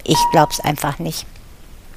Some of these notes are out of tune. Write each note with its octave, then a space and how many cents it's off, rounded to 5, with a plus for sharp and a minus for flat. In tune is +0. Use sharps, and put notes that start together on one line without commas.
A#5 +35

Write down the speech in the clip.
Ich glaub's einfach nicht.